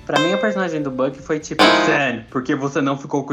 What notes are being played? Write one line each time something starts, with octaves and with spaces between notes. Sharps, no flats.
C5
D#3 F3 G#3 D#4 E4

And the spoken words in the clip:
Pra mim, o personagem do Buck foi tipo, Sam, por que você não ficou com